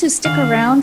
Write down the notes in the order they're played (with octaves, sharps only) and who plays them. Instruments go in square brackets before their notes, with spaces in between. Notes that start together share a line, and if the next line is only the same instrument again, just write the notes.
[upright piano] D3 [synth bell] D#3 F#7 [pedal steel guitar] F5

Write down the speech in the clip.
who stick around